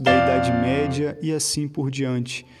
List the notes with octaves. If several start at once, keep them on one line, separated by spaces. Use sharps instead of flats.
F2 D5 F5 A6 E7 G7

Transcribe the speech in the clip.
da Idade Média e assim por diante.